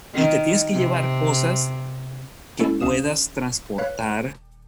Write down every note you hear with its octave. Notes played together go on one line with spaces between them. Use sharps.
D#3
C3
G#3 A#3 C#4 E4 A4
C#2 C#4 F5 D#6 E7
B4 C#5 F5 F#6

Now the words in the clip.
y te tienes que llevar cosas que puedas transportar